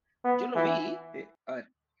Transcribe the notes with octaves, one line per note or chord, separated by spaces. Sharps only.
B3
E3